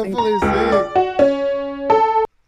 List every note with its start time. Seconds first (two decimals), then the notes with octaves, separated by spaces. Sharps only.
0.18 A#5
0.42 C#2
0.72 D5
0.96 F#4
1.19 C#4
1.90 A4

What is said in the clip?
Eu falei, sim.